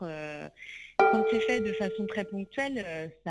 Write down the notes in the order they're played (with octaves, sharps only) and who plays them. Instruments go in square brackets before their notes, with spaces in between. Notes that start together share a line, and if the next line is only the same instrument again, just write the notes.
[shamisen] G4 [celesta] A4 F6 D7